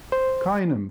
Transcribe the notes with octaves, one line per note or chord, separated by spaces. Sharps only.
C5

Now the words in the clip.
keinem